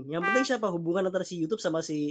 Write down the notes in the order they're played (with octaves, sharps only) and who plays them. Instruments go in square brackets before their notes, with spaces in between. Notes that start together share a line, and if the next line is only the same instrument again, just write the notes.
[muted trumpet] G4